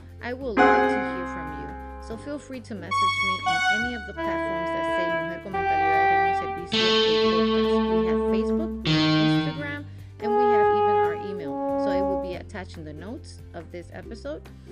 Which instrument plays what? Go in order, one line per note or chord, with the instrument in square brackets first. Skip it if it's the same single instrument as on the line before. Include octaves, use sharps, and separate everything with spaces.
[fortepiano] C4 G#4 F#5
[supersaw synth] C#6
F#5
[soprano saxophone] E4
G4
[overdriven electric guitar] A3
D#3
[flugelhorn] G#4
C#4